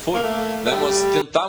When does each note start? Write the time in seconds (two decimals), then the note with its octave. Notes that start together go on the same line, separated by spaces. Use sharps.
0.14 A#3
0.23 A3
0.67 A3
0.71 G3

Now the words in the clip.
for. Né? Mas tentar